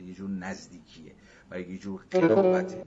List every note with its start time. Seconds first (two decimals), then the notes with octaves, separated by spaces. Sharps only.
2.14 F#3
2.21 E3
2.28 A2
2.36 G3
2.43 F#3